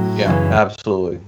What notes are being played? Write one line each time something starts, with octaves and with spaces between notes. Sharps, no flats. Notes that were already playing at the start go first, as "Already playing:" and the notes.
Already playing: A2 F#3 C#4
F#2 C#3 E3 C#4